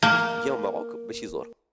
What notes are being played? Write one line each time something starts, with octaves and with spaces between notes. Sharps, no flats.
A#3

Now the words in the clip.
vient au Maroc, Béchizor.